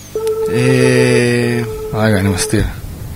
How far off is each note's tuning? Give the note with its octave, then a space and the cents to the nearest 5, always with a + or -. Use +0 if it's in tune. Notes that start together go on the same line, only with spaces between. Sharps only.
A4 +0
A4 -25